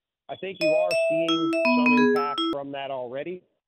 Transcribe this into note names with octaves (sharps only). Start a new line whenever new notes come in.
D#5
E5
E4
E5
B3
B3
G#4
E6
E4